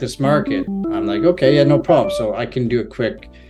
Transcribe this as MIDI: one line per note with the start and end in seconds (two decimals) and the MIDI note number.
0.24 0.43 56
0.47 0.62 61
0.67 0.84 55
0.84 1.30 64
1.45 1.80 64
1.88 1.98 78
2.04 2.22 74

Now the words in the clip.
this market." I'm like, "Okay, yeah, no problem." So I can do a quick